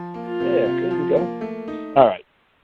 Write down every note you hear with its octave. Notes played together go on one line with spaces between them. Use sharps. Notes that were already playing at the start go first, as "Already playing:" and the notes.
Already playing: F3
A#3
F4
C3
C3
F3
A#3
A3
D#4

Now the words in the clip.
Yeah, there you go. All right.